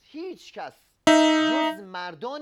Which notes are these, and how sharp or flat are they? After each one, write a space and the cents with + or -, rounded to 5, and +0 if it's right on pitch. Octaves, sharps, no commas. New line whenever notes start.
D#4 +5 E5 +0